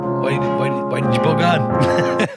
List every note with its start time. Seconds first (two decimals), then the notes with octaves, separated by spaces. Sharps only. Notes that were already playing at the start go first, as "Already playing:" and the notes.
Already playing: C3 F3 G#3 C#4 F4
0.31 C#3 G#3 C#4 F4
1.01 A#2 G#3 C4 G4
1.70 F2 C#3 F3 C4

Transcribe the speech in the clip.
why did why did why did you bug on?